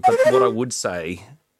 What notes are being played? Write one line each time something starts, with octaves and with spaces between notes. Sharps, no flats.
F#5
A#4
C5
D#5
G4